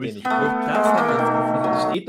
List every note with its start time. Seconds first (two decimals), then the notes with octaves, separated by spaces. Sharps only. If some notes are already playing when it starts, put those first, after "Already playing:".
0.25 B3
0.30 A3
0.75 G#3
0.85 A3
0.97 A3
1.08 B2
1.19 D#3
1.64 F#3